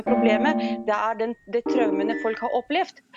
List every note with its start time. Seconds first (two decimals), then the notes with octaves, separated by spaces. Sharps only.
0.06 A3 A#3 F4 D5 G5 C#7
0.97 A#6
1.66 D4 D#4 G4 A#4
2.12 A6 B6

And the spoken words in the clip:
er problemet, det er den, det traumene folk har opplevd.